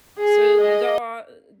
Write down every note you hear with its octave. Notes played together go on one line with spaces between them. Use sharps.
G#4
D#5